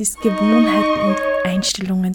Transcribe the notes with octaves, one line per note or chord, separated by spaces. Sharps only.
D#4 D#5 C#6
C#5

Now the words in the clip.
ist, Gewohnheiten und Einstellungen